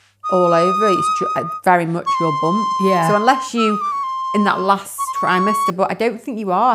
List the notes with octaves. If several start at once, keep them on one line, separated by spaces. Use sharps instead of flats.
D#6
C#6
C6
E6
D#6
D6
C#6
C6
C#6
C6
C#6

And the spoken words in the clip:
all over. It's uh, very much your bump. Yeah. So unless you in that last trimester, but I don't think you are.